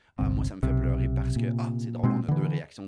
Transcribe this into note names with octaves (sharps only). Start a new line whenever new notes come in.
G1 C2 C4
B1 C3
A#2
B2 G#3 C4
D3 E3